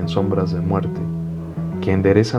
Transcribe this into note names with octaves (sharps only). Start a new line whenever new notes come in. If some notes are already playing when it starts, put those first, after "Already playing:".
E2 E3
F#2 F#3
E2 E3
F#3
E2 E3
E2 E3
F#2 F#3
E2 E3
D#3
E2 E3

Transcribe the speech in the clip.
en sombras de muerte, que endereza